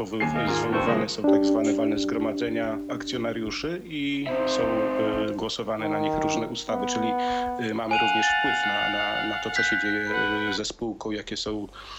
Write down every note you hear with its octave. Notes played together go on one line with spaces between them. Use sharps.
D#2 G#5 C7
D#5 F5
G#2 A#3 F4 G#4 A#4
G2 C4 B4 C5 G5 C#6 E6
F3 G#3 A#3
D4 G4
C4 D#4 C5 E5
D#3
B3
F5 F#5 G#5 D#7 F7
A6
F7
F#6 G6 B6
B4 F#5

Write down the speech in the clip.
y, zwoływane są tak zwane walne zgromadzenia akcjonariuszy i są y, głosowane na nich różne ustawy, czyli y, mamy również wpływ na, na, na to, co się dzieje ze spółką, jakie są